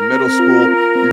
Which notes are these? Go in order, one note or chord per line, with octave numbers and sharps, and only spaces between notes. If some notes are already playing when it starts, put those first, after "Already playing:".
Already playing: A#4
C4
F4
F4
C4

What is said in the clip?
middle school, you